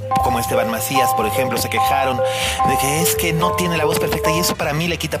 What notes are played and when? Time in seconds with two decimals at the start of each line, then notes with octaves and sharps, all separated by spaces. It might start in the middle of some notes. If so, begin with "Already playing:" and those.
Already playing: C5
0.11 G5 C6
0.52 C5
0.95 G5 C6
1.36 C5
1.77 G5 C6
2.18 C5
2.59 G5 C6
3.01 A4
3.42 D#5 A5 C6
3.82 A4
4.24 D#5 A5 C6